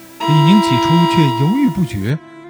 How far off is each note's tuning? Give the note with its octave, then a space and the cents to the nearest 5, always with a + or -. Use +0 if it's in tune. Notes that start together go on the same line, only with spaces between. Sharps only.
E4 +25 A#5 +30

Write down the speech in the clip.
李宁起初却犹豫不决，